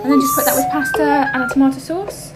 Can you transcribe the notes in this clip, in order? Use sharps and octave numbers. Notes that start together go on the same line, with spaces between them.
D6
D6
D5
F#5
G6
A4
G#5
G#6
F6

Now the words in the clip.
And then just put that with pasta and a tomato sauce.